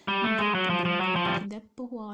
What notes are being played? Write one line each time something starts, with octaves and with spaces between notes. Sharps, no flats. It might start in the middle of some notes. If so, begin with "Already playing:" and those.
G3
A3
G#3
F#3
F3
F3
F#3
F3
G3